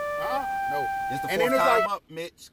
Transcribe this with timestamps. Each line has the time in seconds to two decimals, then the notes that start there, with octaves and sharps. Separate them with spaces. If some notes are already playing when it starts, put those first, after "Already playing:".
Already playing: D5
0.39 G5
1.45 E5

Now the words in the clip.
Uh. uh Uh-uh. No. It's the And fourth then it's time like, up, Mitch.